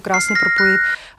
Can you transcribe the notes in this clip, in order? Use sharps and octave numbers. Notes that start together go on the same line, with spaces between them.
F6 C7
C7
F6 A#6
F#6 A#6